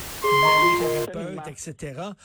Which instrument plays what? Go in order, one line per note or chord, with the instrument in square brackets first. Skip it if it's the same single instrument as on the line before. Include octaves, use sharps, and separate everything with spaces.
[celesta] G#4 [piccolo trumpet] C6
[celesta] D#5 A#5 C#6
F4
A#4 D#5